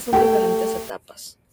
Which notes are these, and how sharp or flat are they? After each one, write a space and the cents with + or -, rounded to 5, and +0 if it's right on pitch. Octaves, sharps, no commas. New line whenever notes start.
A3 +25 G4 +0 G5 -25